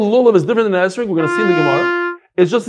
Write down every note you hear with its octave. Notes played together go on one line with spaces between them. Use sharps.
F4